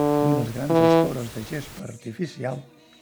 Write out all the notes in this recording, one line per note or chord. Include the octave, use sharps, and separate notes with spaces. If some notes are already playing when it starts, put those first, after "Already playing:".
Already playing: D3
E3